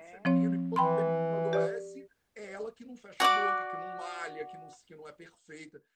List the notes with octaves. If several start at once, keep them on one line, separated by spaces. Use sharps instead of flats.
F3 C4 C#5
E3 G5 B5 C6
G4 D5
F#4 D5 F#5 D6